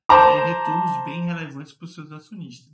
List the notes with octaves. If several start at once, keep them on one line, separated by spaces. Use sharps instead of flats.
C5 A5 A#5 D6